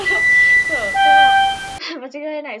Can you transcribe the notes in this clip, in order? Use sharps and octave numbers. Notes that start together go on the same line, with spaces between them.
B6
G5